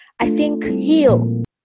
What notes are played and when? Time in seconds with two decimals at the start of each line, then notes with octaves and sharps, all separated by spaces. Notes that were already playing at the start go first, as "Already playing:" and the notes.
0.22 A3 D4 F4
0.65 G3 C4 E4 A4
1.09 A#2 F3 A#3